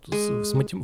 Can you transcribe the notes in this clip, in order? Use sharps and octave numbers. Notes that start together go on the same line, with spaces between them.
G#3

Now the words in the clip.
С, с матем...